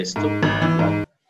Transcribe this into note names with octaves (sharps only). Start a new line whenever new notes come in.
G#2
G#1
E3
G#2